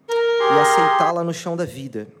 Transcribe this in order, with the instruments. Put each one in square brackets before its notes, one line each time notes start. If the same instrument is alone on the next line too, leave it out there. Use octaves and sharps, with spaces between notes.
[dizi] A#4
[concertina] G4 G#4 C6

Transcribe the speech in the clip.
e aceitá-la no chão da vida.